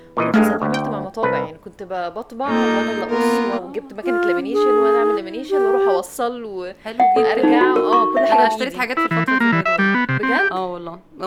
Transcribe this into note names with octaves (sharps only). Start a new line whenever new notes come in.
A#2 E3 D#5
G2 G#3 A3 F5
D2
G5
C2 B4
A#2 A#3 D#4 A4 A#5 G6
A#3 B3 F4 A#4
F4
G#4
G4
F#5
A4
D#4
F#4
A#4
C#6
E5
A5
E4
E3
C4
A#3
E3
E5
G3
B3
C3
C4
G4